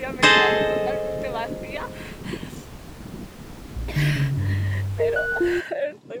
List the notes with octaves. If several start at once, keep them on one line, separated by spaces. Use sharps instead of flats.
G#4 A4 C5 D#5 A5
A#1
D3
C#3
G2
A#4
F#6
F4